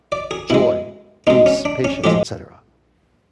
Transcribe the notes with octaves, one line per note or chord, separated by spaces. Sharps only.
D5
G#4
B2 G#3 E4
B2 G#3 D#4
C#4
D4
C#4
A2 F3 G#3 G4